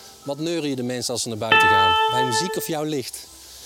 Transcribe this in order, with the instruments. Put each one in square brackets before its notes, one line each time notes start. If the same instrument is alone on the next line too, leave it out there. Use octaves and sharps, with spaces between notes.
[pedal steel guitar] A4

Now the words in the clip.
Wat neuren je de mensen als ze naar buiten gaan? Bij muziek of jouw licht?